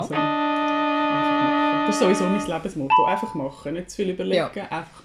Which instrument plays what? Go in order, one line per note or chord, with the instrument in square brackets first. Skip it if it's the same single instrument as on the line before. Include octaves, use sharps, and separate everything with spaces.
[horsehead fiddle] D4 D#5
[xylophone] A5 B5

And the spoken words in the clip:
Also, einfach machen. Das ist sowieso mein Lebensmotto. Einfach machen. Nicht zu viel überlegen, einfach